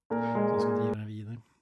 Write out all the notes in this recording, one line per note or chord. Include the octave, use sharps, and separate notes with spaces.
A#2 A#4
G#3
A#2